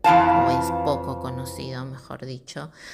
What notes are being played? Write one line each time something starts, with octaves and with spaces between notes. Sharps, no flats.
F2 E3 F5 A5